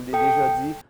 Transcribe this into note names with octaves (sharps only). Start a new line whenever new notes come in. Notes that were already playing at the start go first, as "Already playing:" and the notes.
A4 G5